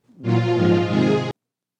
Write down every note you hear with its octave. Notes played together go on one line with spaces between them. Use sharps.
A#2 F#3 F4
G#2 F3 G#3 F4
C3 D#3 G#3 G#4